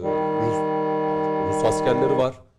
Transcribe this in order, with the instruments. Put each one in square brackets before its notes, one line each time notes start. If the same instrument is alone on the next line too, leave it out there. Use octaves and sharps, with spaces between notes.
[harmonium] D#3 G3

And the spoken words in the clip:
Rus, Rus askerleri var.